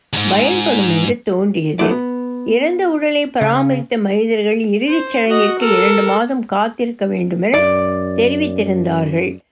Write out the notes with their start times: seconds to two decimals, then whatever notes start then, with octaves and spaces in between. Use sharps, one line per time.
0.13 E2 G#2
1.79 B1 F#3 A3 D4 E4 D5
1.91 B3
3.41 C#3
4.89 C5
5.28 F#4 D#5
5.60 A4 A#4
7.54 F#2 D5